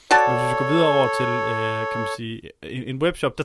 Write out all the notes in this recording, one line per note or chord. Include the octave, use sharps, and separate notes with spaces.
F#4 A4 C#5 D5 A5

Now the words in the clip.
Men hvis vi går videre over til, øh, kan man sige, en, en webshop, der